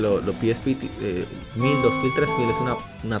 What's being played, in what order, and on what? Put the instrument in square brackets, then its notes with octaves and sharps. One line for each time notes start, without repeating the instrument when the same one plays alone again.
[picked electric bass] D#1 F#3 B3
G#2
[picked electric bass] D#3 [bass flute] C4 [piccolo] C#6
[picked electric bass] D#3 E3 C#4 [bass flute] A3